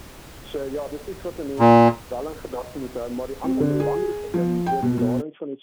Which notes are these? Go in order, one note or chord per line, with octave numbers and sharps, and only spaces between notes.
A#2
C4
D3
G#4
F3
G5
B2
B2